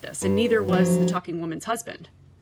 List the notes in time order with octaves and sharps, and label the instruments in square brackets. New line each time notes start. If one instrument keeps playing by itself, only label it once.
[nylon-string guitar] G2
[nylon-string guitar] D2 F#3 [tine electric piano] F3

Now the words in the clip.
this, and neither was the talking woman's husband,